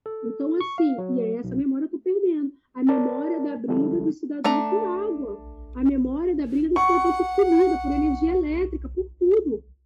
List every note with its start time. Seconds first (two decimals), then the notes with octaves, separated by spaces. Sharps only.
0.06 A4
0.61 C#6
0.78 F5
0.98 F#3
1.44 B1
2.89 A#4 C#5 D5 A5
3.68 D3 F3 G3 G#3 E4 A4
4.44 A3 D4 A#5
6.76 F#5 C#6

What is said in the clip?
Então, assim, e é essa memória eu estou perdendo. A memória da briga do cidadão por água, a memória da briga do cidadão por comida, por energia elétrica, por tudo.